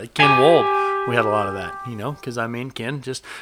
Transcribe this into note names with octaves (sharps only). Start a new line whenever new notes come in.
G4 G#5